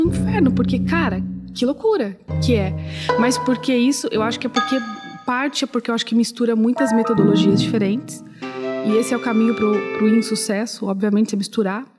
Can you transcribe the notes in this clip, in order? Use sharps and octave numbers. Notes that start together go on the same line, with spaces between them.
B1 F#2 C3
F2 D#3 C5
B4
A#2 B3 D4
G5 D#6 G#6
E5 A#5 C#6 E6 G6 A#6
A5
A#4 D#6 E6
D#3 F3 A3 A#3 D#4 E4
F3 G#3 D#4
B2 D3 E3 B3
C3 G4
E5
D6
A4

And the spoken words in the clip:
um inferno, porque cara, que loucura que é. Mas porque isso, eu acho que é porque parte é porque eu acho que mistura muitas metodologias diferentes E esse é o caminho pro, pro insucesso, obviamente, se misturar.